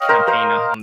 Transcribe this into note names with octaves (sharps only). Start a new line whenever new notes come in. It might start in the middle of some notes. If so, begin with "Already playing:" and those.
Already playing: C#5 D#5 F5 G5
A#4 C5
A#4 C5